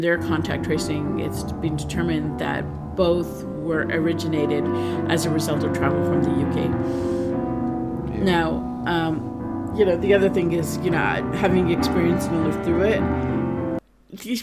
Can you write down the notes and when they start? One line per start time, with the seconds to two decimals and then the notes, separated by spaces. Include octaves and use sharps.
0.15 G1 F2 E3
0.44 G1 F2 E3
0.74 G2 E3 G3 D4
1.04 G2 E3 G3 D4
1.34 E1 D2 D3
1.64 E1 D2 D3
1.93 E2 B2 B3
2.23 E2 B2 B3
2.53 E1 D2 D3
2.83 E1 D2 D3
3.12 A2 G3 C4
3.42 A2 G3 C4
3.72 G2 F3 A3 E4
4.02 G2 F3 A3 E4
4.33 G2 F3 B3 D4
4.62 G2 F3 B3 D4
4.91 G2 D3 A3 E4
5.21 G2 D3 A3 E4
5.52 A1 G2 F3 C4
5.82 A1 G2 F3 C4
6.11 F2 C3 E3 B3
6.41 F2 C3 E3 B3
6.71 A1 A2 F3 C4
7.00 A1 A2 F3 C4
7.31 C2 B2 B3 E4
7.61 C2 B2 B3 E4
7.91 D2 D3 F3 B3
8.20 D2 D3 F3 B3
8.49 B1 B2 B3
8.80 B1 B2 B3
9.09 A1 G2 E3 B3
9.39 A1 G2 E3 B3
9.69 E2 B2 B3
9.99 E2 B2 B3
10.29 F2 D3 A3 D4
10.59 F2 D3 A3 D4
10.89 C2 B2 G3 D4
11.19 C2 B2 G3 D4
11.48 E1 E2 C3 G3 D4
11.78 E1 E2 C3 G3 D4
12.08 A2 G3 D4
12.38 A2 G3 D4
12.68 E2 C3 G3 D4
12.98 E2 C3 G3 D4
13.28 A2 F3 A3 C4 E4
13.57 A2 F3 A3 C4 E4